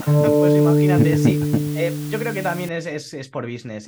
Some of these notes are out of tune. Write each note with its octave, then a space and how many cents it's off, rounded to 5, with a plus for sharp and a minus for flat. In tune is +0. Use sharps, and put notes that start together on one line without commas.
D3 +15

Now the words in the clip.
Pues imagínate, sí. Eh, yo creo que también es, es, es por business.